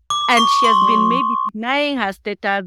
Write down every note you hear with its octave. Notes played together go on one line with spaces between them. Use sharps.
D6
C#6
C6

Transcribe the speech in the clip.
And she has been mm. maybe denying her status.